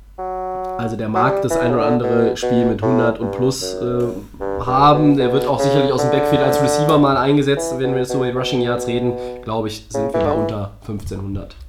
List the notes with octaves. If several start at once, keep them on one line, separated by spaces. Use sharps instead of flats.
F#3
F#3
G3
E3
C#3
D3
B2
B2
A2
G2
F#2
G2
G2
B2
B2
C#3
D3
E3
B2
B2
B2
C#3
E3
D3
E3